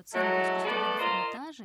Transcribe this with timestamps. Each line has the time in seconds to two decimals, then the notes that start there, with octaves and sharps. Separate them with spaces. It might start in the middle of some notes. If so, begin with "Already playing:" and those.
0.14 F#3 G#3 E4 F#4 A4
0.65 A3 B3 A4 D5
0.99 F4 A#4 C5 D#5